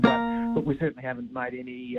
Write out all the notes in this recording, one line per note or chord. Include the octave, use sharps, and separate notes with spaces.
A#3 A#4 F5 A#5